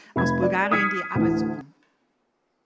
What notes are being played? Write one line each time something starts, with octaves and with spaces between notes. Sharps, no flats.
F1 B5 G#6
D5
D#6 F6 G#6 B6 C#7
D2 A2 E3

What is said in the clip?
aus Bulgarien, die Arbeit suchen.